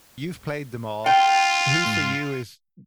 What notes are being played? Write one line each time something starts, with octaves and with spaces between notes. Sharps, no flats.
F4 G5